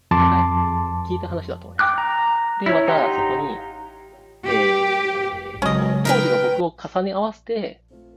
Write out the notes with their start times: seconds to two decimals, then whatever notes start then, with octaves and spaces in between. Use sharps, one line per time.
0.11 F2 A5 C6 D6
1.79 G5 D6 F#6
1.98 A#5
2.66 E4 C#5
2.87 D#4 G4 F#5 A#5 C6
4.44 G4
5.62 C#3 F#3 G#3 C#4 D#5
6.05 D#4 A#4 B4 G5